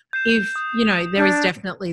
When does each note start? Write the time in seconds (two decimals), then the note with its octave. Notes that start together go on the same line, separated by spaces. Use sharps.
0.13 G6 C7 E7
0.56 D#6
1.17 D4